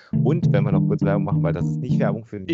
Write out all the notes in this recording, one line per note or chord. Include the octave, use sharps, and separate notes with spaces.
C3 D#3 A3
C3 D#3 A3
D#3 G3 D4
D#3 G3 D4
D#3 A#3 D4
D#3 A#3 D4
D3 F3 A3 D4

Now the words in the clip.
Und wenn wir noch kurz Werbung machen, weil das ist nicht Werbung für den.